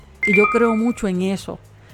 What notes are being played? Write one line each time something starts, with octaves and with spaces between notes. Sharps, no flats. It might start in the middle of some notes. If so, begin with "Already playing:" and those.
C7
D7
D#6